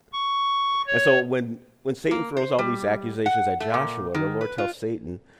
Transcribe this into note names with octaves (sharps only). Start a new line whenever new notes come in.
C#6
C#5
A#3
C5
G3
F#5
A3
A#2
D#3
B4
F4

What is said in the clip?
And so when, when Satan throws all these accusations at Joshua, the Lord tells Satan,